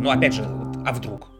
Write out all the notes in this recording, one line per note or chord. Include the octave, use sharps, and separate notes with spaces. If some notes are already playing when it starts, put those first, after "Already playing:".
Already playing: C2 C3
C2